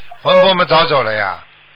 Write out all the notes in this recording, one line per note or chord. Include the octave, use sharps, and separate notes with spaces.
C#5
B4